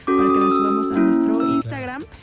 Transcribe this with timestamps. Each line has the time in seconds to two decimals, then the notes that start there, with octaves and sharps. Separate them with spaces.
0.07 C#4 F#4 A4 D6
0.19 D#6
0.30 D#6
0.41 D#6
0.51 E6
0.96 A#3 C#4 E4
1.40 E6